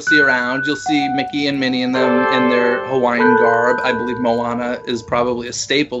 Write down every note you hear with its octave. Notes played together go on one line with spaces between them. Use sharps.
F#6
F#5
G3 A4 C5 D5
A4 A#4 A5 B5 F#6 G6